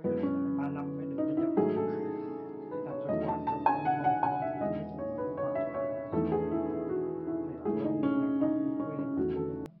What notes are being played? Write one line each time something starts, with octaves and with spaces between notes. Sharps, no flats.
F#2 E3 G#3 B3
C#4
D#4
E4
G#2 D#3 F#3 A3 G#4
A4
B4
C#5
E2 D#3 F#3 A3 D#5
A5
A5
G#5
F#5
F#5
G#5
E5
E2 D#3 G#3 D#5
C#5
B4
C#5
E5
C#5
E2 D#3 A3 A4
G#4
E4
E4
F#4
E4
G#2 E3 A3 G#4
D#4
C#4
D#4
C#4
C#4
E2 D#3 A3 F#4
A4